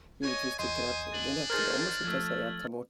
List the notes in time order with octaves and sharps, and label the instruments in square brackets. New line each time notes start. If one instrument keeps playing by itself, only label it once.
[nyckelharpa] C#5 D#5 [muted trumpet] G#5
[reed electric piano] E2 D#5 C6 [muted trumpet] C5 [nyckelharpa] G#5 D#6
[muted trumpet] D4 [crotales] F#7
[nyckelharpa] D#4 C5 [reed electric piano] G#4 A#4 [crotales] F6 G#6 A6
[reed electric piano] F3 [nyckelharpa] A3 [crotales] E6 G#6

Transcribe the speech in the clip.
givetvis tycker att det är lätt för dem att sitta och säga att ta bort